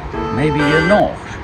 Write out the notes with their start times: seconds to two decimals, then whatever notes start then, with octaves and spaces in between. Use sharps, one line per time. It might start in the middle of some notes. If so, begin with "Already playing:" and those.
0.14 A#3 E4 G#4 A4
0.59 G2 D4 G4 B4 A#5 G6